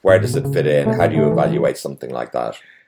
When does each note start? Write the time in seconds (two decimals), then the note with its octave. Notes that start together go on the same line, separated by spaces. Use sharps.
0.09 G#2
0.24 B2
0.34 C#3
0.45 C#3
0.85 B2 A3
1.01 A2
1.15 D3 A3
1.31 E3
1.46 E3